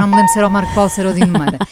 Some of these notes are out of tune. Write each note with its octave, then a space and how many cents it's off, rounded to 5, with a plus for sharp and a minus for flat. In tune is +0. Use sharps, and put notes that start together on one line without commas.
A#5 -35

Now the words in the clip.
não me lembro se era o Marco Paulo ou se era o Dino Meira.